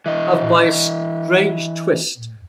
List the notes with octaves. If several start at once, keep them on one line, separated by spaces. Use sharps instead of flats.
E3 D#5